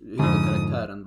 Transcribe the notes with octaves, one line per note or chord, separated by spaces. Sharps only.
F2 G#2 D3 F3 D#6